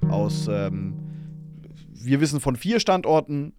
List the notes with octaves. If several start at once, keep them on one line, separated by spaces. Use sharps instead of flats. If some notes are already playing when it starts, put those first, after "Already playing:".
D#3 F#3